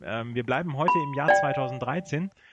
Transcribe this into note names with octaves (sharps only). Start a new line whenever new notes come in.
B5
D5 G5